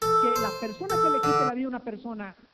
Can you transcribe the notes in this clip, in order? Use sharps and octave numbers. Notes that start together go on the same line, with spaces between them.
A4
C5
A4
D3